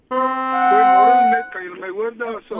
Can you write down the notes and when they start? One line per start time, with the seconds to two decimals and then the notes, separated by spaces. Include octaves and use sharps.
0.11 C4
0.54 F#5